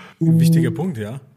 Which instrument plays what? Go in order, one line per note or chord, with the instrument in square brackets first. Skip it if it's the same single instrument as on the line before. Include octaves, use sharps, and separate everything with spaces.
[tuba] E3